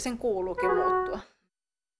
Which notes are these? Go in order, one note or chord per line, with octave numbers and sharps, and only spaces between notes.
B4
F#4
G#4
F#4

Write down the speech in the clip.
sen kuuluukin muuttua.